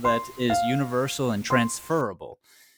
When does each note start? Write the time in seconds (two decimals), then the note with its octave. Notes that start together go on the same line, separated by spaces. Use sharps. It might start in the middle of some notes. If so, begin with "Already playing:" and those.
0.05 C6
0.50 F5
1.50 C6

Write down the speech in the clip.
that is universal and transferable.